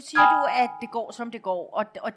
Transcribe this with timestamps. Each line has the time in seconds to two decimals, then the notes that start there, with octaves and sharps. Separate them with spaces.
0.15 G5 G#5 B5 D#6 F6 G#6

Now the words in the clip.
siger du, at det går, som det går, og, og